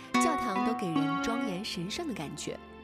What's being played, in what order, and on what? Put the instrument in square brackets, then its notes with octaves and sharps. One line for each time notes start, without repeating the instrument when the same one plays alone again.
[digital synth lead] B3 [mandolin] F#4
[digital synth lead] B3
C#4